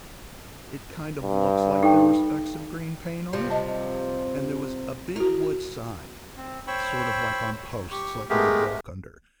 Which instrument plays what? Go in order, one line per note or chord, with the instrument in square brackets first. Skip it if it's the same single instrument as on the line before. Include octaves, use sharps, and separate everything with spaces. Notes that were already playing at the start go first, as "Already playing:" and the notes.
[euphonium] G2
[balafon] D#4 [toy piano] A4 G5
[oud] C3 F3 G3
[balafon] D#5 A5
[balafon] E4 F#4 [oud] A#4
[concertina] C4
C5 C#5 G5 B5 C#6 E6
G4 C#6
G#3 A3 B3 G4 G#4 A#4